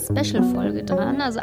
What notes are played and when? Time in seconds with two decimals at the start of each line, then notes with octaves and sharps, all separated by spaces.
0.10 G#2
0.37 F#3 B3 F#4
0.64 G#2
0.91 F#3 C#4